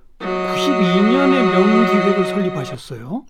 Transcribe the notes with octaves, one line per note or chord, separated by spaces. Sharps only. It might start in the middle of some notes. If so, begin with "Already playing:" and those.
F#3 D#5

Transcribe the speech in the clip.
92년에 명기획을 설립하셨어요.